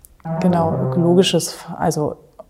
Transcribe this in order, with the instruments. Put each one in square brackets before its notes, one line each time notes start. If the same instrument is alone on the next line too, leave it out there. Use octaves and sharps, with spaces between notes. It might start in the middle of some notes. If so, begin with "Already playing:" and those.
[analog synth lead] E3
F#3
G2
E3
C3